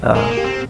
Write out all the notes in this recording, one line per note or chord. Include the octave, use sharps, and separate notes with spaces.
G#3 A#4
A#3
G4
C4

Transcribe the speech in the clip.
Uh,